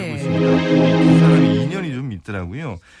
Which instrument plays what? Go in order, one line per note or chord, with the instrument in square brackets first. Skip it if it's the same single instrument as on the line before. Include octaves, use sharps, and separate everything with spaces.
[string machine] E3 C4 D#4 G#4 C5